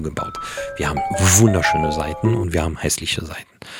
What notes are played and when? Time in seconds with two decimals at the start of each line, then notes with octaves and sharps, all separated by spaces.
0.19 E6
0.36 D6
0.57 C#5
0.81 A4
0.97 G5
1.14 D5
1.34 F#5
1.47 E5
1.64 G#5
1.83 C5
2.05 D6
2.25 F4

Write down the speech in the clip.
gebaut. Wir haben wunderschöne Seiten und wir haben hässliche Seiten.